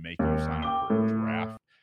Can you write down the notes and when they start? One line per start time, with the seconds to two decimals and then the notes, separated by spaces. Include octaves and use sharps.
0.19 D#2
0.62 G5 D6 G7
0.90 A2